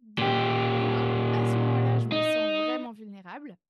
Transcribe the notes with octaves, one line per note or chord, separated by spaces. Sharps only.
A#2 G4
D#4